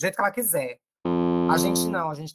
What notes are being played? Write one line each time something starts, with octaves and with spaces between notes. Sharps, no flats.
F2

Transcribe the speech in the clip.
jeito que ela quiser. A gente não, a gente